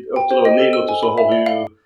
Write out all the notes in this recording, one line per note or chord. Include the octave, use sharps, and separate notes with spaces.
G5
C5
D#5
A4
E6
G#5
B5
E5
D5
F5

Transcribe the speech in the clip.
efter då nio minuter så har vi ju